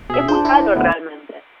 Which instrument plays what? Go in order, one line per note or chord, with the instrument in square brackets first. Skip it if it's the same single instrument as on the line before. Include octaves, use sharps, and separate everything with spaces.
[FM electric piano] B2 [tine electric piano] G#4 E5
[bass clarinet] D4 [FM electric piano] F4 G#4 G6 [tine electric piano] C5
[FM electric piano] E4
[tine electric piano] D2 A2 D3 [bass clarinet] B3